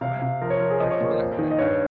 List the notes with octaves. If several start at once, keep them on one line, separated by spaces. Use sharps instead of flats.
C3 F5
C3 F5
F3 A#4
C#5
F3 A#4
G#4
F3 D#5
C#5
A#2 A#4
C5
F2
D#3
D#5
G2 C#5